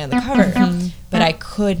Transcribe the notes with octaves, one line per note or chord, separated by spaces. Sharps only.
B3
B3
B3
A3